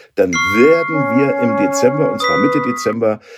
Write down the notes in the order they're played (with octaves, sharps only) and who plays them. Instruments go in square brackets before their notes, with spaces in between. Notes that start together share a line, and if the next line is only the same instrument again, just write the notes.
[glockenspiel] C#6 F6 C7
[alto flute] C#4
[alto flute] B4 [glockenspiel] D#6 B6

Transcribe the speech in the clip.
dann werden wir im Dezember, und zwar Mitte Dezember,